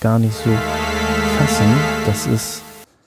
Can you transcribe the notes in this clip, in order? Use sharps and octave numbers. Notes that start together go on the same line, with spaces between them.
D#2 G#3 A3 A4 F5 B6